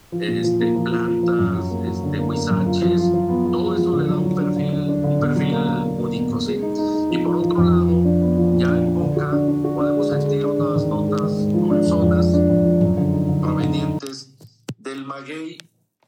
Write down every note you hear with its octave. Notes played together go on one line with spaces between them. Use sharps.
F3
A#2
F3
A#3
F3
F3
F3
F3
F#2
F#3
A#3
F#3
D3
A#3
A#3
F#2
F4
F3
F4
F3
B3
F4
G#3
F3
D3
F#3
F#3
D4
D3
D4
D4
D3
B2
F#3
A#3
A#3
A#3
A#3
B2
B2
G#3
D#4
D#4
D#4
F3
F3
F3
F2
F3
F3
D4
B3
F3
A#2
D4
D4
D3
F#4
D4
D4
F#4
D4
G#3
D3
G#3
D4
D#3
D#3
G#2
G#3
D#3
G#2
F3
D4
F2
F2
F2
D4
F2
F3
F#2
D3
D#4
D3
D#4
D3
D#4